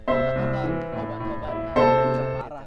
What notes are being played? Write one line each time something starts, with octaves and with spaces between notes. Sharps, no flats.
C3 C5 E5
C2
E3
A2
A2
E4
C3 A4 C5
C3